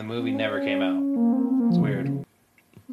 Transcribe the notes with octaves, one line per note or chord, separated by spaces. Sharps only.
C4
C#4
C#4
A#3
C4
C4
A#3
F3
C#3
C3
C#3